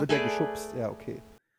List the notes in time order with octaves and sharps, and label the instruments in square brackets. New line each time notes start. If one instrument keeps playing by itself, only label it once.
[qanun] A3 G#4 B4 D5